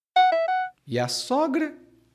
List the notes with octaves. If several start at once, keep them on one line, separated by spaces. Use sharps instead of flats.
F#5
E5
F#5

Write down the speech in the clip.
E a sogra